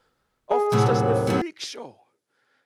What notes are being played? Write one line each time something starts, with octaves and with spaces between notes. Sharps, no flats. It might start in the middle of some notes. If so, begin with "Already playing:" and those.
G#4
A2 C3 F#3
D#2
F#2 F#3 B3